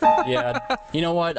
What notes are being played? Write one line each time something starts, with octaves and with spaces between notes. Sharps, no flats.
D#5 G#5 A5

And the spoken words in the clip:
yeah, you know what?